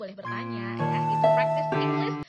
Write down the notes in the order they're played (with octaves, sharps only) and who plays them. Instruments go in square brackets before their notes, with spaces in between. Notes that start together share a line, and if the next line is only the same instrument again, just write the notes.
[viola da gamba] A#2 [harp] C6 G#6 D7
[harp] D#3 [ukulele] C#5 [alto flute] A5
[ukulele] E5
[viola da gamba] D3 [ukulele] G4